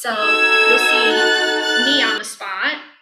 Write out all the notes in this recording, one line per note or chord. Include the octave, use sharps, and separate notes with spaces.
D#4 F#4 A4 E6 G#6
F#6 A6
F#6 A6